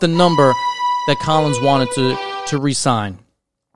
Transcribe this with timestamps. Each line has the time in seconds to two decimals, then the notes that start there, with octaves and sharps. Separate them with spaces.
0.14 B5
1.30 B4
2.09 G4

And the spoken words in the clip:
the number that Collins wanted to, to resign.